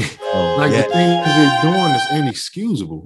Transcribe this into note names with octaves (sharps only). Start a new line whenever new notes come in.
G#4 C5
F5 G#5
F4 G5
G5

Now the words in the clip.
oh, like yeah. the things they're doing is inexcusable.